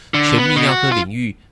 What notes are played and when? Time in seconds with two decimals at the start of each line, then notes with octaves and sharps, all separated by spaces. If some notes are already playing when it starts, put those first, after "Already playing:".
0.14 D3
0.38 B3
0.56 B2
0.69 F#4
0.92 F4